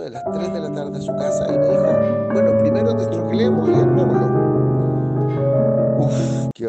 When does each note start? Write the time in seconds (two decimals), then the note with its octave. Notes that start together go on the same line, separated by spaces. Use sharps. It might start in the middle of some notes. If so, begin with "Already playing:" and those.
0.15 F5
0.26 G3 E5
0.46 G3
0.67 D3
0.87 G3
1.07 G3 E5
1.20 D5
1.28 G3 D#5
1.49 D3 C#5
1.68 G3 D5
1.83 D#5
1.89 A2 D5
2.10 A2
2.30 A2 C#5
2.51 A2
2.71 A2 G#4
2.92 A3
3.12 E3
3.33 A2
3.43 F#4
3.53 D#3 G4
3.67 F4
3.74 C3 F#4
3.94 G#3 F#4
4.14 C3 G4
4.34 D#3 G#4
4.55 C3
4.76 D#3
4.96 D#3
5.16 C3 G#4
5.37 C3 C#5
5.53 D#5
5.58 A3 D5
5.74 D5
5.78 E3 D#5
5.98 C3
6.19 E3